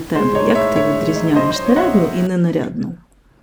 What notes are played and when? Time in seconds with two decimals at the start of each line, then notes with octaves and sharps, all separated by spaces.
0.15 G#3 C5
0.35 D#4 C#5
0.55 A2 C#5 E5
0.75 A2 C#5 E5
0.95 G#3
1.16 D#4
1.36 F#3 C5 D#5
1.51 C#4 C5
1.66 C#5
1.76 C3 C#5 E5 F#5
1.96 E4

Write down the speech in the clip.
тебе? Як ти відрізняєш нарядну і ненарядну?